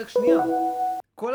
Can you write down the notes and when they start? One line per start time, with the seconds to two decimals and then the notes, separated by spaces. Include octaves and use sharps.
0.16 B4
0.27 E4
0.39 F#5